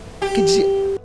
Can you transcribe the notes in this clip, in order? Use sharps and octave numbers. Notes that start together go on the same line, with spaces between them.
G4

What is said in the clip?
quer dizer,